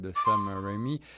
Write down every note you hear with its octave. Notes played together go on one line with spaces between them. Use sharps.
D6
C6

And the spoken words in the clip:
de Sam Raimi.